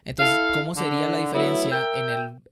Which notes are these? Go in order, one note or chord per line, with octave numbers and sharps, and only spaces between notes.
E4 A4 F5
D3
F#3 A3 B3 E4
A#4 E5 G5